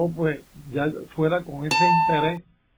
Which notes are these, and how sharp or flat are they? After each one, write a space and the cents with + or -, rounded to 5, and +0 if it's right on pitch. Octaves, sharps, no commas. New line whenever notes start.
A5 +25